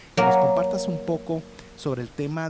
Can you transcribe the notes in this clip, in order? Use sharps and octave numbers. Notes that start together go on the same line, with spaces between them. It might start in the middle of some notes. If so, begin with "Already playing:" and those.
F#3 A#3 A#4